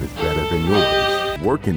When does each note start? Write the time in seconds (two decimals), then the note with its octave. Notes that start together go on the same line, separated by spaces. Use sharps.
0.16 A4
0.70 G4 D#5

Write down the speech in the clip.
is better than yours. Working